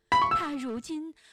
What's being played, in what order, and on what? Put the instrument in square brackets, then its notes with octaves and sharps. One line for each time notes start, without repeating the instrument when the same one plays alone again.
[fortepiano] B5
C#6
E6